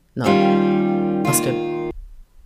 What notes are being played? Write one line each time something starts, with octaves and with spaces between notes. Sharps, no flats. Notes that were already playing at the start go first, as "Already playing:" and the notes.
D#2 D#3 G3 C#4 F4
D#3 A#3 F4